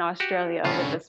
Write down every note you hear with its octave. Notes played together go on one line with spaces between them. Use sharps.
F#4 G4
A2 D3 C#4 F4